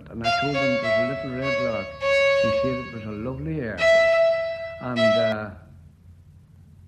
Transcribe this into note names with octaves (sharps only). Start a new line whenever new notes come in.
F5
C#5
E5
C#5
C#5
E5
E5